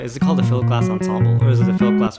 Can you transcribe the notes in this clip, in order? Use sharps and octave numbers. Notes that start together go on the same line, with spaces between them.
F#3
A#2
A#2
F#3
F#3
A#2
A#2
F#3
G#3 F#4